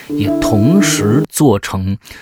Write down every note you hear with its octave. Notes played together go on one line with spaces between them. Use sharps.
D3
E4
E4
D3
D#3
G#3